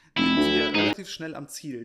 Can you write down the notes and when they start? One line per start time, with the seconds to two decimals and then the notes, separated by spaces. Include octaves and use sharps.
0.17 F1 E4
0.37 D2
0.75 G#2 D#4 G#4